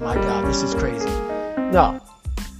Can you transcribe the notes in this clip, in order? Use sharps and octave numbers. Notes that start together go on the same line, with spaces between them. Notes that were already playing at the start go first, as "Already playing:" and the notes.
Already playing: A#3 D#4
G3
C#4
A#3
G#4
D#4
C4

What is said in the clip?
My God, this is crazy. No.